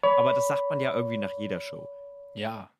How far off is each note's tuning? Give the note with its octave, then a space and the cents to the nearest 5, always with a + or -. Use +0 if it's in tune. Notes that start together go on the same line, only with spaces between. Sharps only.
C#5 +35 B5 +0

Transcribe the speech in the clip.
Aber das sagt man ja irgendwie nach jeder Show. ja.